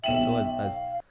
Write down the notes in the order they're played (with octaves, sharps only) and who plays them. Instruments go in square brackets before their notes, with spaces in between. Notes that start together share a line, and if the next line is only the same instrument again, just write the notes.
[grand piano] B1 E7 F#7 [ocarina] E5 [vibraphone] G5
[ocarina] F5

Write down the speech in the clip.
כאילו, אז, אז